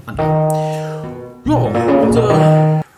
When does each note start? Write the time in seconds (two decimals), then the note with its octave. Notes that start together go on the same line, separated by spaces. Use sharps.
0.14 C#3
0.18 D#3
1.03 B2
1.45 B2
1.56 A#2
1.65 G#2
1.74 A#2
1.88 C#3
2.03 B2
2.10 A#2
2.16 B2
2.30 D#3